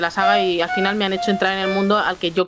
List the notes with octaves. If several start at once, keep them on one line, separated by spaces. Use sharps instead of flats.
F5
F#5
F5
D5